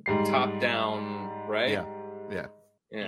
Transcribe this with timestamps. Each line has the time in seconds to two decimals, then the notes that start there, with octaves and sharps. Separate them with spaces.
0.06 G#2 G3 C7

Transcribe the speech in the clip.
top down right. Yeah. Yeah. Yeah.